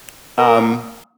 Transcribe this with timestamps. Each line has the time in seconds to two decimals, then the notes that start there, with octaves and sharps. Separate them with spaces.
0.38 A#4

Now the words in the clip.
Um,